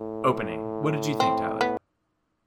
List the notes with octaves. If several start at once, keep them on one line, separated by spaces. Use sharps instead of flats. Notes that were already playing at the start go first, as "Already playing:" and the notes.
Already playing: A2
C4
B3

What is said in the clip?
opening. What did you think, Tyler?